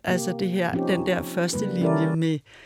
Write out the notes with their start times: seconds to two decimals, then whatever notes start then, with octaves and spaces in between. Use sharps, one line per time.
0.08 C3 A#3 G4
0.72 F3 C4 C#4 D#4 G4
1.53 C#3 G3 A#3 B4
1.81 C#4 E4 G4 A4 A#4 D5